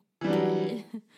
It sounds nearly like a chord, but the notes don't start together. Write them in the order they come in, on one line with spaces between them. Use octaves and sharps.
E3 G3 D4 F#3